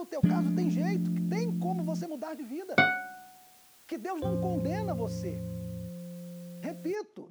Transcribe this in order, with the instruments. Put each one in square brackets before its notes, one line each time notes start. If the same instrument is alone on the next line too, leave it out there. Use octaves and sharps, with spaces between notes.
[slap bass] F3 G#3 A3 D4
[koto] F#5
[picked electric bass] E2 A2 C#4 [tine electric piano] F3 C5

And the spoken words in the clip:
o teu caso tem jeito, que tem como você mudar de vida, que Deus não condena você. Repito,